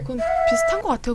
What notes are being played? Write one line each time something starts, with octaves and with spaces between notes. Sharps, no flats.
E5
F#5
E5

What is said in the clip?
그건 비슷한 것 같아요.